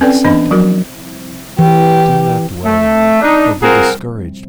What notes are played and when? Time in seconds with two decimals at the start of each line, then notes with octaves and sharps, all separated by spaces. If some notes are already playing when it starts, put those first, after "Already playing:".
0.01 C4 C#4 A4 B4 D5 G5
0.24 E3 B3 D4 D#5 B5
0.51 F3 F#3 F#4 A#4
1.59 E3 G4
2.65 A3
3.22 D4 D#4
3.62 C4 F4 G#4 A#4 F#5 A#5